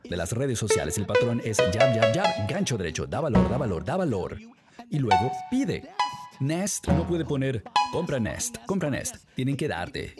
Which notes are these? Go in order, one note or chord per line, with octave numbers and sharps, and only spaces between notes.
A4
B4
B4 D#5
C#5 E5
C#5 E5
E5 G#5
C#2 B2 F#3
F#5 A5
G#5 B5
E2 C#3 F#3
G#5 B5